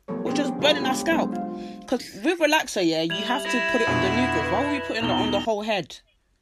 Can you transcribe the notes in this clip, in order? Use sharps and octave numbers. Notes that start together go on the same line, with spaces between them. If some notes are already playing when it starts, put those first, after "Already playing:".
F3 G3 A3 B3 A4 C#5
B3 C#4 D4 G4 G#4 C5
D3 G3 F4 G#4 A4 B4
G#3 B3 D4 G4 C5 C#5
F#3 G#3 B3 D4 C5
F4
G3 E5 G#6 F7 F#7
E4 A#6 E7
F2 B2 D3 F#5
B4
B1 E2 D#4 F7 G7